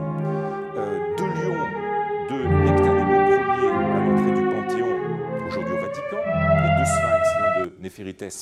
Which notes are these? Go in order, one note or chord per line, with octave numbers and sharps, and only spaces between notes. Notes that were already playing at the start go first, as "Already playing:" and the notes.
Already playing: D#3 G#3 C#4 F4
G4
G#4
D#3 G3 A#3 A#4
A#4
G#4
F2 D3 G3 A#3 D4 G4
G4
G#2 D#3 G#3 C4 F4
F#4
C3 E3 A3 G#4
C5
C#5
D5
F2 C3 D#3 G3 E5
F5
E5
E5